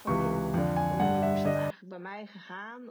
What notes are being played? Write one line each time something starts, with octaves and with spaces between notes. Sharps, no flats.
C#2 C3 E3 C#6
F2 D3
G#5
G2 D3 F#5
E5
D3 D#5